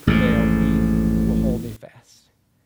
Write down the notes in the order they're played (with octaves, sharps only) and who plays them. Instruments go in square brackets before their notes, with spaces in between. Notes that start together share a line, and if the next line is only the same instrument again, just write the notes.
[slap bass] A1 F2 G#2